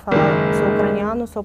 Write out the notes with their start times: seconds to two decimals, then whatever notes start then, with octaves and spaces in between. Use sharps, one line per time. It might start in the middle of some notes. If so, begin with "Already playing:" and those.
0.11 F#1 D#3 G#3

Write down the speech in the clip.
falar, sou ucraniano, só